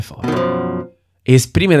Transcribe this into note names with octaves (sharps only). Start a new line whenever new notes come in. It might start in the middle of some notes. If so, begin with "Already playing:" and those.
F#2 B2 D#3 F3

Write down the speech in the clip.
forte. Esprimere